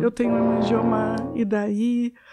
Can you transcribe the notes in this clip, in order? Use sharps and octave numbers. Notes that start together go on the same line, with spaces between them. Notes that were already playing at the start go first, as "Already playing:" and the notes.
F2 B2 G3 A#3 E4
A#2 C#4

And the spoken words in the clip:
eu tenho Emangioma e daí